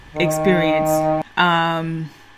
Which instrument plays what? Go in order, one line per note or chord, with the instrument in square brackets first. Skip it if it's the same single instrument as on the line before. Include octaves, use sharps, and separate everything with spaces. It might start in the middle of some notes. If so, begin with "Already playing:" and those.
[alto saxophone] D#3